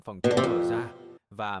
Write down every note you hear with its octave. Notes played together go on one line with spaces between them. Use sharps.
B2
D3
C3
F2